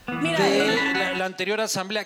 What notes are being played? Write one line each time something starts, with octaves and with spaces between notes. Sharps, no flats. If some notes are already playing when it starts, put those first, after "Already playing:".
E3 B3
E3
C#4
E3 F#5
A5
C#4 B5
A5
F#3 F#5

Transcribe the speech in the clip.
de la, anterior asamblea?